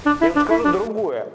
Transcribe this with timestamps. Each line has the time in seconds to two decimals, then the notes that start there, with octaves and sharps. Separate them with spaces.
0.06 D4
0.21 E4
0.36 D4
0.50 E4
0.65 D4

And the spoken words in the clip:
Я вам скажу другое.